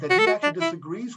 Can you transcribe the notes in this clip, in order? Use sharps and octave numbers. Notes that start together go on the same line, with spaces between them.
F#4
A4
F#4
D4
E4